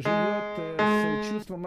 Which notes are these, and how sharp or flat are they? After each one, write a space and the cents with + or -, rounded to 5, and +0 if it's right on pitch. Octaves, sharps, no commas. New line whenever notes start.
G#3 +5
G#3 +30